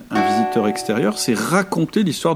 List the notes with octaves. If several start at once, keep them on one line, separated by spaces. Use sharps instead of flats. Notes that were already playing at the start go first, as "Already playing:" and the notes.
D4 E4 F#4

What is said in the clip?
un visiteur extérieur, c'est raconter l'histoire